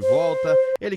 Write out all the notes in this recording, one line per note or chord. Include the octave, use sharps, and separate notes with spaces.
C5